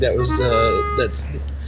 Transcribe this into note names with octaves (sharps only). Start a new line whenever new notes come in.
F#4
D#4
B4
G#4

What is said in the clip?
that was uh, that's